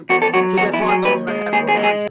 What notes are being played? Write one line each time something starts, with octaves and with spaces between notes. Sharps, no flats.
E2 F#4
A4
F#3 F#4
E2 F#4
E4
F#3
G#4
D#2 B4
G#3
D#2 G#4
G#4
G#3
G#4